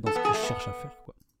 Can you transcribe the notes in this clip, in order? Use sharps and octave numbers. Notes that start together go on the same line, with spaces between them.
A4
B3
G#4
A3
B3